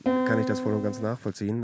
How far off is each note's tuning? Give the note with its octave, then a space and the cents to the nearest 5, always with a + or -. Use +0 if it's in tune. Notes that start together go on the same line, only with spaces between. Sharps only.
C4 -40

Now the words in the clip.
kann ich das voll und ganz nachvollziehen.